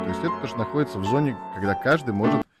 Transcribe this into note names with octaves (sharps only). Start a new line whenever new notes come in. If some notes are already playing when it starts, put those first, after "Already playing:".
Already playing: F#2 F#3 A3
A#5
C6
A5
G5
A#2 A3 D4 G5